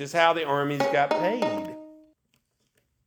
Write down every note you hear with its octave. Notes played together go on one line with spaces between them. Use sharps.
C#4
D#4
D#4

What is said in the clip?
is how the armies got paid.